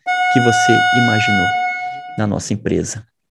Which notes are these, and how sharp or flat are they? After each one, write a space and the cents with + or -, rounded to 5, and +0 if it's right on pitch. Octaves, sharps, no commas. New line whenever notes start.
F#5 -25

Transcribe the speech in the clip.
que você imaginou na nossa empresa.